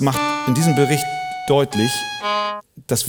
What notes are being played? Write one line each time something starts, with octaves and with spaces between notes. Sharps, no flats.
D4
F#5
G#5
G#3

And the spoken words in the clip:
macht in diesem Bericht deutlich, dass